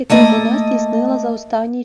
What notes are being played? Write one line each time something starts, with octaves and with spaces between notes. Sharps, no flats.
A3 A#3 A4 D#5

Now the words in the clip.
який вона здійснила за останній